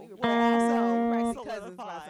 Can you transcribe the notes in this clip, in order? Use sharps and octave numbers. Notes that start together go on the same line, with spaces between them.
A#3